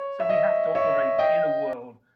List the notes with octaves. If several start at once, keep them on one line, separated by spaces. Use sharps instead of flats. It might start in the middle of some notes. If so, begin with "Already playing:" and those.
Already playing: C#5
E5
D#5
C#5 E5
D#5 G5